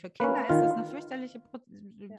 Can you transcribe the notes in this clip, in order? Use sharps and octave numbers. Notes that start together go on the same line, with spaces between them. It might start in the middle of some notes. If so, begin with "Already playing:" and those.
A#3 C#4 B4
D#3 F4